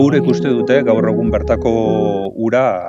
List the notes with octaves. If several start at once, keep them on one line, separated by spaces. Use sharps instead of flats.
F3 G#4
B3
B3
B4
F3 G#4
D2
B3
F3 G4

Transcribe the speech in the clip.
urek uste dute gaur egun bertako ura